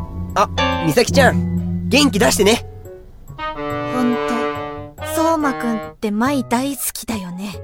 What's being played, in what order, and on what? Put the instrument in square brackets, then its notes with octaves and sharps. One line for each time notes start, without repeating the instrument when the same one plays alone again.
[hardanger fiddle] C4 [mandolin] C#5 D5 A5
[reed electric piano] F#2 F3
[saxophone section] D#4
D3
D#4
D#3